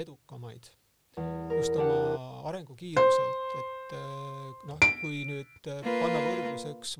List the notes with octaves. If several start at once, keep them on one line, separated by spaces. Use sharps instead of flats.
E2
A#4
D4 G4 F#5
C5
D7
A#3 F4 B4